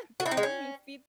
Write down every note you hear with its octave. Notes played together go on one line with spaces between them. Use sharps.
F#4
E4
C4
G#3
C#4